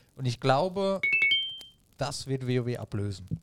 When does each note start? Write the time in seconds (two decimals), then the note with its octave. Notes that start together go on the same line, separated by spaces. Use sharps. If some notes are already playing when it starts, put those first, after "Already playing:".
1.03 C#7
1.13 E7
1.22 C#7
1.31 G7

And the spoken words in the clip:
Und ich glaube, das wird WoW ablösen.